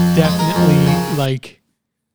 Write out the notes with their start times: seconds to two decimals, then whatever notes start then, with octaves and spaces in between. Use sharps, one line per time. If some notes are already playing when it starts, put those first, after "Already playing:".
Already playing: F2
0.24 G#3
0.39 A#4
0.55 F2
0.87 C#3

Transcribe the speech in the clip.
definitely like